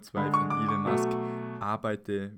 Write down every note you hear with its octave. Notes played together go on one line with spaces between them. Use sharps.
D3 G#3 B5
C#6
D6
C#6
B2 F#3 A3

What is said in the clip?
zwei von Elon Musk, arbeite